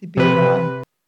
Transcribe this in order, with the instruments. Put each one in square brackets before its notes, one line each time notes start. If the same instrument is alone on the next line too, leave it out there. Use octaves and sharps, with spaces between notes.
[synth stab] C3 B4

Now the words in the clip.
Ich bin auch